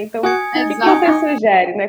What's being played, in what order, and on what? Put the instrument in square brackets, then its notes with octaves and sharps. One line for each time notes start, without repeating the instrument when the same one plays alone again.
[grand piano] F#4 [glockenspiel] G#5 D#6 G#6 C#7
[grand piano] D#4
[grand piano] D#4 [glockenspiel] G#5 D#6 G#6 C#7
[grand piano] D#4